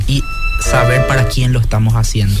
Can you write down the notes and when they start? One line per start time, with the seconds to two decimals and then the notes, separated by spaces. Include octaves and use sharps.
0.20 E6
0.66 A#2 D5 E5
0.95 G#2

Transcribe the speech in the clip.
Y saber para quién lo estamos haciendo.